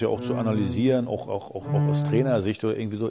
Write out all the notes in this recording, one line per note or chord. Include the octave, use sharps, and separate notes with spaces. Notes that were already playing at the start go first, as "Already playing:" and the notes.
B2
D3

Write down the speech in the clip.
ja auch zu analysieren, auch, auch, auch, auch aus Trainersicht oder irgendwie so.